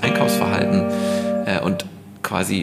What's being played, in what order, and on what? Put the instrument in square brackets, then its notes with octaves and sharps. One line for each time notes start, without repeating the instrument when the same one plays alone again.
[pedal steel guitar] G3 A#3 [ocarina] D5